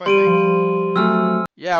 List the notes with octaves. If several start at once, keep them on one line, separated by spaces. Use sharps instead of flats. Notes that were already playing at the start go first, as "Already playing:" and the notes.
G3 C6 D7 D#7
F3
F#3 A3 C4 G#5 E6 F6 C#7